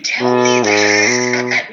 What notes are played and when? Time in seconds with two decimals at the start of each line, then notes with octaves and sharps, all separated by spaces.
0.21 B2
0.64 G#2
1.07 B2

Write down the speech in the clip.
tell me that?